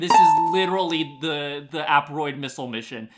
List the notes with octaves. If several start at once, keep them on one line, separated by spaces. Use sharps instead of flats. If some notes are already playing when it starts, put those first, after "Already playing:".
A5 A#5